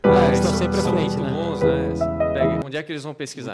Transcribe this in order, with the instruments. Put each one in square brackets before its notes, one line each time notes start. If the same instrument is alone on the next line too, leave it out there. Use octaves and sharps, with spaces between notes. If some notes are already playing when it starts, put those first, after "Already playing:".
[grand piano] E2 B2 G3 B4
E2 B2 G3
E2 C#3 E3 G#3 B4
E5
D#5
C#3 E3 G#3 E5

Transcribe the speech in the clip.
É, Ah, eles estão são- sempre à são frente, muito né? bons, né? Assim, pega, onde é que eles vão pesquisar?